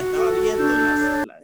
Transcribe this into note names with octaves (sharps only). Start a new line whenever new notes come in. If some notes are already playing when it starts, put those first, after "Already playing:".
Already playing: F#4
A4
D4 G6
C#5